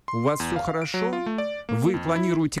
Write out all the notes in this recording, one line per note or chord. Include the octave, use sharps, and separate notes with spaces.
C6
E2
F5
D7
F#3
F4
A3
D5
A#3
F2
E4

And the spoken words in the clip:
У вас все хорошо? Вы планируете